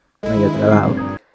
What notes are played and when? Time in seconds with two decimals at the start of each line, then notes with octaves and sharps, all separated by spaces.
0.23 G#1 G#3 E4 A4 D#5
0.36 G2 D#3 G#4 B5
0.54 C3 A#4 C5
0.69 D3 G3 C7
0.83 F1 G2 A#2
0.97 A#5 D#6 G#6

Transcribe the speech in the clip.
medio trabado.